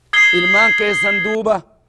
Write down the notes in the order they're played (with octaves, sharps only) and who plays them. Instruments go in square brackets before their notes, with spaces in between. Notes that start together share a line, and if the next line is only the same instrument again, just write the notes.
[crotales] D#6 G#6 C7 G7